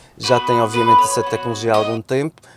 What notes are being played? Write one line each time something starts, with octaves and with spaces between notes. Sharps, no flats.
B3 D#4 F#4 B4
B4
C#5
B3 F#4
D#5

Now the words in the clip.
já tem obviamente essa tecnologia há algum tempo,